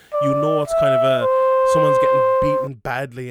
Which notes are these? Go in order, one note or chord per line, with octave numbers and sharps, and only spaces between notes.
D5
E5
C5